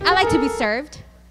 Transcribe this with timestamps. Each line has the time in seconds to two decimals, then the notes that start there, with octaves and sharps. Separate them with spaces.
0.01 G4
0.11 G#4
0.23 A#4
0.27 A4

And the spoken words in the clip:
I like to be served.